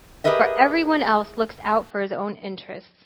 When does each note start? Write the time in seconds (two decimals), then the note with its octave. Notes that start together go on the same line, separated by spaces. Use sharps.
0.24 G4 G#4 A#4 B4 D#5 E5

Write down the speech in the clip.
For everyone else looks out for his own interests,